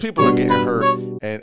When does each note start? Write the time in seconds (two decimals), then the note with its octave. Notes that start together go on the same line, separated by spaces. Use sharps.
0.18 B2 G3 B3 D4 F#4 C#5
0.50 B4
0.81 C#5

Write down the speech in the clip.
people are getting hurt and